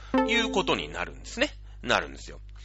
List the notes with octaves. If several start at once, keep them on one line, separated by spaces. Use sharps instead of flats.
C4 A4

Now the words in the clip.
いうことになるんですね。なるんですよ。